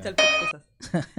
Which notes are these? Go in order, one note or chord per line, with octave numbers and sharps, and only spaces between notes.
D#5